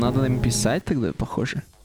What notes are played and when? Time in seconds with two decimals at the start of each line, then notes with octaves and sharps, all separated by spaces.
0.02 D1 A#2 G#3